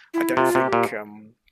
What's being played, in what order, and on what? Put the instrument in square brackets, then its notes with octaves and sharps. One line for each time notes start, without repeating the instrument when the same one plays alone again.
[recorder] E4
[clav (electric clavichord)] C3 [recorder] F4
[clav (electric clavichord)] C3
[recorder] G4
[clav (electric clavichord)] A#2